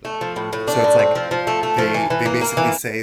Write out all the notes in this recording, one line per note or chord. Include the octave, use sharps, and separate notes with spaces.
A3
F3
A2
A2
D4
A2
C4
F3
F3
A3
A3
F3
E3
E3
A#3
A#3
E3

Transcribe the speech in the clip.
that. So it's like they they basically say